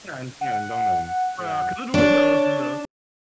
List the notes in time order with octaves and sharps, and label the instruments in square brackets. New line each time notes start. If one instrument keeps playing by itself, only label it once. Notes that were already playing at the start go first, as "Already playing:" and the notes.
[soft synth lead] F#5
[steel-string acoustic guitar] D4 [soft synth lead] C#5